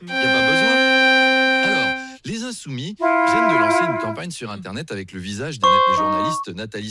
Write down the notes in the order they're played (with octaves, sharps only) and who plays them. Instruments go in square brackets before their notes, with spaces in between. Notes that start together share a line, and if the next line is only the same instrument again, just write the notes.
[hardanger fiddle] C4 G5
[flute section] E4 F4
[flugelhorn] C5 [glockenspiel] C#6
[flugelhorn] D#4